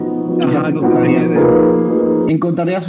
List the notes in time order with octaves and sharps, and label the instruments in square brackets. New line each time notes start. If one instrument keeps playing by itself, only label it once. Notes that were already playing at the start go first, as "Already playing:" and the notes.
Already playing: [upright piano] F3 B3 D#4 F#4
F3 B3 D#4 F#4
F3 B3 D#4 F#4
F3 A#3 D#4 G#4 B4
F3 A#3 D#4 G#4 B4